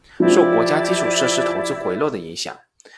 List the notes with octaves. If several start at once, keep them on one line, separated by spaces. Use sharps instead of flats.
F3 E4 G4 D5